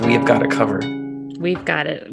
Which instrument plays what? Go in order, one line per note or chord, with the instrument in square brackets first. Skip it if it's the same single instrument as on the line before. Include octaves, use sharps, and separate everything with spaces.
[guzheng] C#3 E3 G3
F#5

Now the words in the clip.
We have got it covered. We've got it.